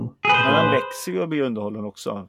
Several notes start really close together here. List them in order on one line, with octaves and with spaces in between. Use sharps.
G#4 B4 C5